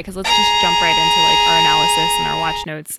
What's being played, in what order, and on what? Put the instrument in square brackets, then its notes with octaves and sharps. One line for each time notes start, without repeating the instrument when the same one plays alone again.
[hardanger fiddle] G#4 A#5